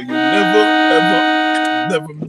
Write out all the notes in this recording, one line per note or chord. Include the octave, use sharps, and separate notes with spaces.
D#4 F#5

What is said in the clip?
You'll never, ever, never,